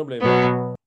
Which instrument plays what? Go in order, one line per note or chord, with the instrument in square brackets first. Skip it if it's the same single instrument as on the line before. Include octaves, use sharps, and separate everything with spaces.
[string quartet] B2 F#3 B3